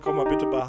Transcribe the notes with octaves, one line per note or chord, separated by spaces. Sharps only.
G4
D#4